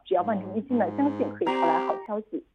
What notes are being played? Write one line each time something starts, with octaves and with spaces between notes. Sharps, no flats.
G#2
G#2
C4 G4 A#5